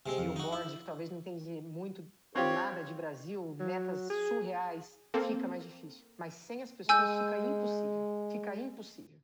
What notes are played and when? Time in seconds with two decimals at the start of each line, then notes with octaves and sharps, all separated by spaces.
0.06 C3 G#3 C4
0.18 F2
0.36 D#4 F#4
0.52 E4
2.35 C4 F4 G4 C#5
3.60 F#3
4.10 G#4
5.14 A#3 C4 A4
6.89 G#3 G#5 E6 G6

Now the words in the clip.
de um board que talvez não entende muito ou nada de Brasil, metas surreais, fica mais difícil. Mas sem as pessoas fica impossível. Fica impossível.